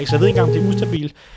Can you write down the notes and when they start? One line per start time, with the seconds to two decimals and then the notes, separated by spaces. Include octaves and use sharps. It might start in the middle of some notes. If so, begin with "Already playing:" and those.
0.09 A#2 G#5
0.23 A#4
0.35 A#2 A#4
0.48 G#4
0.60 G3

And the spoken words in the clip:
ikke. Så jeg ved ikke engang, om det er ustabilt.